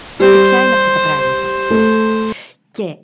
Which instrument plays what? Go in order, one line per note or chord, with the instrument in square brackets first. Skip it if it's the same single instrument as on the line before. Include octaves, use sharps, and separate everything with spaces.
[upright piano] G3 G4 [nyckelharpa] C5
[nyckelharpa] C5
[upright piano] A3 A4